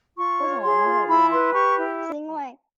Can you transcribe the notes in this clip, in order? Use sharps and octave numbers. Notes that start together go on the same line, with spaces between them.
F4 C#6
C#5
G#4 C6
F4
E4 B5
B4 C6
G4 C#6
E4